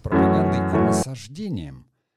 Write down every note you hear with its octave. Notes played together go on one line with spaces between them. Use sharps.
F#2 E3 A3 C#4 F#4
F#2 E3 A3 C#4 F#4